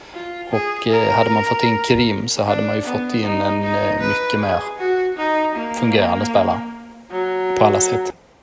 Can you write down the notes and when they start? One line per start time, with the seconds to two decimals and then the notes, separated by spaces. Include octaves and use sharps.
0.14 F4
0.52 G#4
0.90 A#4
2.47 D4
2.85 B3
3.23 D#4
3.63 D#4
4.00 B4
4.39 G#4
4.79 F#4
5.17 D#4
5.55 A#3
7.11 F#3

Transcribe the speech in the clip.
Och hade man fått in Krim så hade man ju fått in en mycket mer fungerande spelare. På alla sätt.